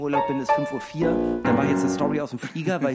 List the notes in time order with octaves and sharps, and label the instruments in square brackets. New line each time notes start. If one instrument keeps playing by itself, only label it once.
[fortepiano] C#5 A5 A#5
D5 A5
[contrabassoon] A#1 [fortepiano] B4
[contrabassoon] D1 [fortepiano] G2 A#2
[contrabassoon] F#2
G1